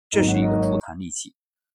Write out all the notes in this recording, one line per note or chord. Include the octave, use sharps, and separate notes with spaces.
G#1 G#2 F#3 A#3 A#4 D#5
C#5 F#5
A#4 D#5
C#5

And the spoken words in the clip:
这是一个除痰利器。